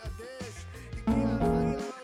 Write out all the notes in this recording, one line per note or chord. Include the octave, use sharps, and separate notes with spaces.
A#1 A3 A#3 C#4
F1 E3 A#3 G#4 F5